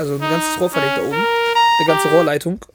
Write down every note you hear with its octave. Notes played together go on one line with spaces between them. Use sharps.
D#4
C#4
A#4
A#5
G4